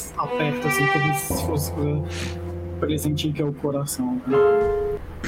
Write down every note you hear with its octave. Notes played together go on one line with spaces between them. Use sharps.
B3
G4
F2 E3
G#4 A4 F5 C6